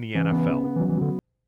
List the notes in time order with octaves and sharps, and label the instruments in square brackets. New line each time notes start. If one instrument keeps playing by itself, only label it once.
[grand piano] C#3 [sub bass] E3
[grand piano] B3
C#3
B3
[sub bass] E3
[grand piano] F#3
[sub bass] E3
[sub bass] D3 [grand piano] F#3